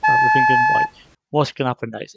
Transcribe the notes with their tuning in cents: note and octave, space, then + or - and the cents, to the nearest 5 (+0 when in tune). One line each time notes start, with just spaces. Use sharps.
A5 -35